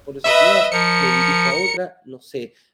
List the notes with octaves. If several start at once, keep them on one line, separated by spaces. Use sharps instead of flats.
B4 D#5 E5
F3 A#4 C#7